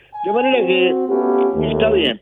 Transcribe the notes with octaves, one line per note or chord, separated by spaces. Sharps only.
G#5
C4 F#4
A3 B3 C#4 F4 G4
D#2 A3